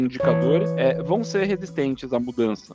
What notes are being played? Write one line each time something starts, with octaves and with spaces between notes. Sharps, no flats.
E3 C#5